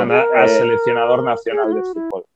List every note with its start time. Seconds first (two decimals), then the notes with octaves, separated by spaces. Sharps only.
0.09 G#4
0.19 A#4
1.51 G#4
1.64 E4
1.72 F#4
1.94 E4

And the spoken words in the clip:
a, a eh, seleccionador nacional de fútbol.